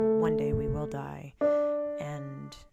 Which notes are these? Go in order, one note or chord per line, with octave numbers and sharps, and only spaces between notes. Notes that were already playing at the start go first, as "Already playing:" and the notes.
Already playing: A3
D4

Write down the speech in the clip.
one day we will die. And